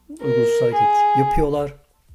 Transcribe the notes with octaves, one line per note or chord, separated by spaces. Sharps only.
A#4
G#4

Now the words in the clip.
uygunsuz hareket yapıyorlar.